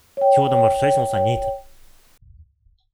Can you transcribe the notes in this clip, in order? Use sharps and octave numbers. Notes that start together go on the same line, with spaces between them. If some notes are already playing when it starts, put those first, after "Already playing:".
C#5 G5